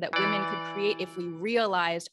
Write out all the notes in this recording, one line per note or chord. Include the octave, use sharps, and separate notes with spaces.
E3 D5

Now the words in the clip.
that women could create if we realized